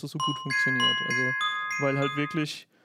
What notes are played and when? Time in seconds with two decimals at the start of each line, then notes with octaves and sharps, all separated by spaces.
0.20 C6
0.50 G#6 C7 D#7
0.80 C6
1.10 G#6 C7 D#7
1.41 D#6
1.71 C7 D#7
2.02 D#6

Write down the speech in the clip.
das so gut funktioniert. Also, weil halt wirklich